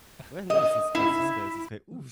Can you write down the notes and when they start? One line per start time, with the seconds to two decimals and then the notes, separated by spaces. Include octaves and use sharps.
0.50 D#5
0.95 E4